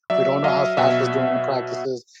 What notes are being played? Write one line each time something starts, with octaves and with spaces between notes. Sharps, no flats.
F#3 D5 E5
F#3 D#5 F5
B2 E5 F#5